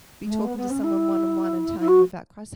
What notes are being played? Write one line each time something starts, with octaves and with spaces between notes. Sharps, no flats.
G#3
A3
B3
B3
C#4
E4
E4
F#4